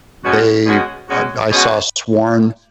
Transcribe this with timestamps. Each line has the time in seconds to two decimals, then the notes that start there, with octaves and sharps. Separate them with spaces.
0.24 B2 G#3 C#4 F#4
0.67 B2 G#3 C#4 F#4
1.09 B2 G#3 C#4 F#4
1.51 B2 G#3 C#4 F#4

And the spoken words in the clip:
They I, I saw sworn.